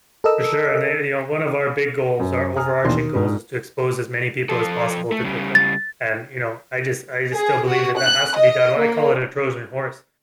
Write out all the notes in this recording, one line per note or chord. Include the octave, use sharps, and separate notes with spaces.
A4 A#4 D#5 E6
F#2
G#5 A#5 D#6 F6
D#2 B2 D#3 E3 D4 C6
D#3
G#2 D4
F3 A4
A3
C#3 G3
A6
G#4
F#4
F#6
D#5
A#3